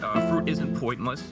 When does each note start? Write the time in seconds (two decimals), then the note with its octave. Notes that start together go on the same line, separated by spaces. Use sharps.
0.15 A2 F3 E4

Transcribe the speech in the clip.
Uh, fruit isn't pointless.